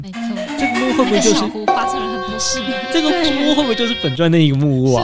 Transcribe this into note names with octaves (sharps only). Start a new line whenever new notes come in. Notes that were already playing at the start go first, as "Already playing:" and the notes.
A#3
D#5
D4
F#5
F#4
D#4
B3
E5
D#4
F#4 C5 G5 C#6
C4
A#4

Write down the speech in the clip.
没错。这个木屋会不会就是小湖发生了很多事呢？这个木屋会不会就是本传那一个木屋啊？